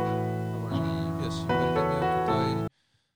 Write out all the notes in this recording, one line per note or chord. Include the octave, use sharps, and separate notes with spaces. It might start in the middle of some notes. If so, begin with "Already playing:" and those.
Already playing: A2 E3 F#4 B4
F#2 E3
E2 E3 F#4 B4
A4 C#5
F#4 B4
A2 E3 A4